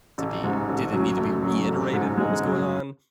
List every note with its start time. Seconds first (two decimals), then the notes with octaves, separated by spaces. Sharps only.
0.18 A1
0.44 G#2
0.69 A1
0.93 F#2
1.18 A3
1.43 F#2
1.68 A1
1.93 G#2
2.17 G#3
2.43 F#2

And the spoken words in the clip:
to be? Did it need to be reiterated what was going on?